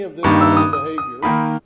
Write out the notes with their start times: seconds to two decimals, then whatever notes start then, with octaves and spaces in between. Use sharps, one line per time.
0.23 G2 D#3 A#3 D#4 C#6
0.41 E6
0.57 D#6
0.73 D#6
0.98 D#6
1.23 D#3 A#3 D#4 B5